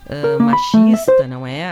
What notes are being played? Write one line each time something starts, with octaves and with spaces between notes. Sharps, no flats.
A#4
A#3
B5
A3
E5
C5